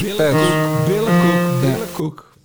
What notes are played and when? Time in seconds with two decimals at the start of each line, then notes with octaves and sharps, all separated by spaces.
0.32 D#3
1.07 F3